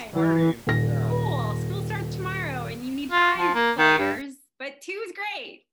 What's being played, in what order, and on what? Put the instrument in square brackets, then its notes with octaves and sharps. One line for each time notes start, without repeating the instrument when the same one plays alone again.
[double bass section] E3
[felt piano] D#1 A#6
[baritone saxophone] F4
F3
A#3
D#3
G2